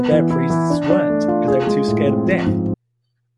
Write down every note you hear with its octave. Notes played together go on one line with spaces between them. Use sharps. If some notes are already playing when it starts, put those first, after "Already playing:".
Already playing: B3
E3
E4
E3
D4
D4
A3
F4
G#4
G#3
A2
C4
F3
G#2